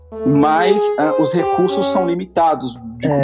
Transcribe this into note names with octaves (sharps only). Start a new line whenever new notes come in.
A3
G#4
C5
G4
C#4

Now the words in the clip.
mais uh, os recursos são limitados de, é.